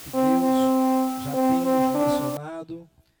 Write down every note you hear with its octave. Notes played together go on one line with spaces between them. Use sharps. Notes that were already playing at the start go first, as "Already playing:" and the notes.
C4
C4
C4
C4
D4